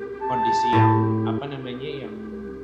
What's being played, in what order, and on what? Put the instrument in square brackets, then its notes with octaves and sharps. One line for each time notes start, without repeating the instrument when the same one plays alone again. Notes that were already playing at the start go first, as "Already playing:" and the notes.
[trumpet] A5
[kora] A2